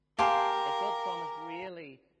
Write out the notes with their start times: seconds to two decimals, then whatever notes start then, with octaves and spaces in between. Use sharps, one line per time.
0.19 G4 A#4 F5 G#5 A5 C6